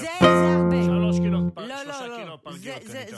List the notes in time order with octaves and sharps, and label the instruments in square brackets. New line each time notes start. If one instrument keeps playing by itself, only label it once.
[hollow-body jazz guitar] F2 F3 D#5